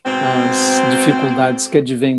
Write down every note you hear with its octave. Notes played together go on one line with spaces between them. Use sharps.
G#2 B2 C4